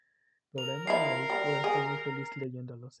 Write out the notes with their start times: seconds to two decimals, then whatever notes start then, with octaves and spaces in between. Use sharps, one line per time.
0.58 A#4 F7
0.87 E3 F3 E4 C7
1.30 G3
1.64 G#4